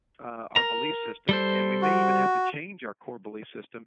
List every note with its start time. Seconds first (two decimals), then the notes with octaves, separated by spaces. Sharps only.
0.56 A#4 A#5
1.29 G3 A4 C5
1.82 F#4